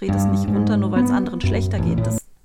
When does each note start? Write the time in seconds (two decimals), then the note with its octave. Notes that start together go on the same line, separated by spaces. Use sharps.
0.09 G2
0.48 G#2
0.96 B3
1.43 F#2
1.78 A1
1.98 A2